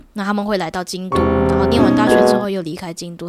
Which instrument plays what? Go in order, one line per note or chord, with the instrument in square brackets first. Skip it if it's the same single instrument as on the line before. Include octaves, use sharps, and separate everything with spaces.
[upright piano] E1 C#6 [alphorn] C3
[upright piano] B2 C#4 D#4
[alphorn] B2 [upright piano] G#3 A#3 G#6